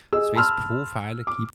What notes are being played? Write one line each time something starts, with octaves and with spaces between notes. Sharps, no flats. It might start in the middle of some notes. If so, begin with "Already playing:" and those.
G#4 D#5 E6
A5 B5 C6 E6 F6
D6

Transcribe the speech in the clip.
Swiss Profiler gibt